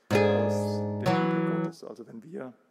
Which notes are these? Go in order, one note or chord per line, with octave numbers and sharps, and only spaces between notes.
G#2 D4 G#4
E3 F#3